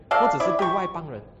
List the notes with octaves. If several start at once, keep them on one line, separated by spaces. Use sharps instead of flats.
F#4 A4 D5 F5
E4 D5
G4 C#6